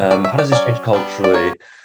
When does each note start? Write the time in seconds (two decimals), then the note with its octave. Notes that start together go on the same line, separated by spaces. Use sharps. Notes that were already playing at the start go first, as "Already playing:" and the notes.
0.10 F#3 C#4 D5
0.25 E5
0.38 D5
0.52 F#3 C#4 D5
0.93 G3 B3 D4
1.24 D5
1.34 F#3 A#3 C#5